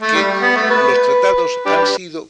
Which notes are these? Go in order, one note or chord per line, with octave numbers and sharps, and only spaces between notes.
A3
G3
B3
A3
B4
D4 G4 B4